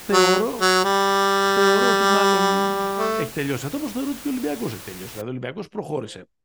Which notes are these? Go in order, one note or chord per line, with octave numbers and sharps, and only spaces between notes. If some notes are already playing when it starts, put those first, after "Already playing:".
F#3
F#3
G3
A3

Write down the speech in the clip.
Θεωρώ, θεωρώ ότι μάλλον έχει τελειώσει. Αυτό όπως θεωρώ ότι και ο Ολυμπιακός έχει τελειώσει. Δηλαδή ο Ολυμπιακός προχώρησε.